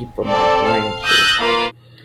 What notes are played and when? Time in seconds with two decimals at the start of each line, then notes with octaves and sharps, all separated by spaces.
0.24 C4 A4 D5
0.67 F5
1.04 D#6 E6 F#6 G6 A6 A#6
1.40 A#3 F4 B4 F5